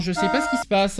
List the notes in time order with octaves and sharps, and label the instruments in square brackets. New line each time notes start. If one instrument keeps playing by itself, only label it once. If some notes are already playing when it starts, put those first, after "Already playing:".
[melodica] D#4 F5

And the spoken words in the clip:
Je sais pas ce qui se passe.